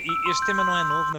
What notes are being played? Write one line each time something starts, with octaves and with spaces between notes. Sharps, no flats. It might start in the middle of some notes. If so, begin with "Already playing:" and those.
Already playing: D7
E6
C6
G6
C6
E6
C6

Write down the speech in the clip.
e este tema não é novo, na